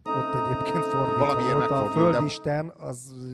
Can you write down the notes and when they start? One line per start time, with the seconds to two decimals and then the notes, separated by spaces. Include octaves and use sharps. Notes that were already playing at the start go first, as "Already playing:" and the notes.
0.06 C#3 A3 C4 D#4 A4 A#5 D#6